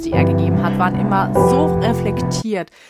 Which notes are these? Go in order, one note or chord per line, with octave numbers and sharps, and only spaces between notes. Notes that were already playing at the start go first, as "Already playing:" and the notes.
Already playing: E4
G2 D3 F3 C4 G4 B4
C3 G3 B3 D4
C3 G3 B3 D4
F2 C3 F3 G4 B4
F2 C3 F3
C3 F3 B3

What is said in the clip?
die er gegeben hat, waren immer so reflektiert,